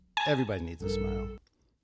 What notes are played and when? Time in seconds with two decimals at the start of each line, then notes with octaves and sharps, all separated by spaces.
0.17 G#5
0.80 A#1 G2 A4 A#4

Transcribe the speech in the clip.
Everybody needs a smile.